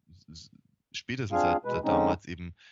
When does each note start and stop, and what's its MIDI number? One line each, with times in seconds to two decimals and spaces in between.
1.32 1.57 60
1.32 1.57 62
1.32 1.57 65
1.32 1.57 68
1.32 1.57 77
1.65 1.80 47
1.65 1.80 56
1.65 1.80 71
1.84 2.12 50
1.84 2.12 56
1.84 2.12 60
1.84 2.12 61
1.84 2.12 63